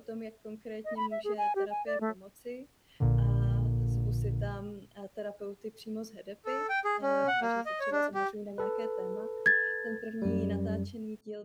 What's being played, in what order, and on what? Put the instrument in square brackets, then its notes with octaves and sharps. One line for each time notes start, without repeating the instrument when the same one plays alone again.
[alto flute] D#5
B5
E5
G#4
G#5
G4
G#5
D5
A3
[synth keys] A#1 A#2 D3
[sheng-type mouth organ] A4
G5
G#4
C#4
F#5
A#3
D#5
C#5
D4
G4
[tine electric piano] A4 B4
[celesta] G#6 A6
[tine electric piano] F#2 G3